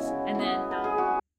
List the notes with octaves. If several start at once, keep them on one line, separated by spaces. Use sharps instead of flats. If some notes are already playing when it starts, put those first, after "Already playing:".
Already playing: C#3 E3 G#3 B3 E4 F#4
E3 B3
B4
G#4
F#4